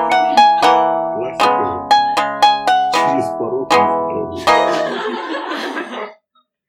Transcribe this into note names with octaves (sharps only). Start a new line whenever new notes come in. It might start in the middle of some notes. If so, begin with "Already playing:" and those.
Already playing: E3 A#3
F#5
G#5
E3 A#3 F#5
C#3 G#3 B3
G#5
C#3 G#3
G#5
F#5
E3 G#3 B3
E3 G#3 B3
E3 A#3 D#5